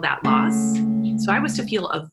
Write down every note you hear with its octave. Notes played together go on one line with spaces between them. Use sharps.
C#2 A3 C#4 G#4 F#5